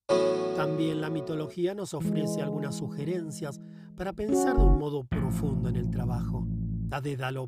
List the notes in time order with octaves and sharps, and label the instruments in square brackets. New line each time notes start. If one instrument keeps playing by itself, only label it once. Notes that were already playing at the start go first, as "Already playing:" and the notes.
[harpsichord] A2 E3 F#3 B3 C#4
[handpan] E3 G#3
C#4 F#4
[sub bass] F#1
[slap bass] A1 F3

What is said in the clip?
También la mitología nos ofrece algunas sugerencias para pensar de un modo profundo en el trabajo. A Dédalo,